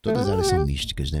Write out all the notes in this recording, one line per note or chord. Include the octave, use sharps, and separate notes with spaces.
A3
B3
G4
A4
G4
F#4
G4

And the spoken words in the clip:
Todas elas são místicas, né?